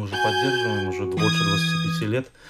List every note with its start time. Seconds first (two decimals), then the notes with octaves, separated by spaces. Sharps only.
0.12 F#4 G#5 G6
1.17 E3 D#6 G#6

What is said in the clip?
уже поддерживаем, уже больше 25 лет